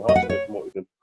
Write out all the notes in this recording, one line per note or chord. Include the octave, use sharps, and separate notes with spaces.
D#5
F#5
B4
C#5